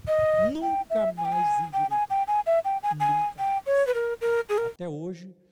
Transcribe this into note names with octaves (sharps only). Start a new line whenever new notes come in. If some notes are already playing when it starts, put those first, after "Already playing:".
D#5
G5
E5
G#5
G5
G#5
G5
G#5
G5
G#5
E5
G5
G#5
G#5
G5
C#5
B4
A#4
A#4
G#4
A#4